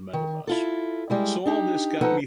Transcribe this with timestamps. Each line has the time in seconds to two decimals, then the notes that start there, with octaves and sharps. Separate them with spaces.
0.13 D#3
0.47 E4 F4 A4
1.10 G3 G#3 E4
1.46 D4 D#4 G4
2.01 F3 D#4 A4 B4 F#5 A5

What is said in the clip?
megabus. So all this got me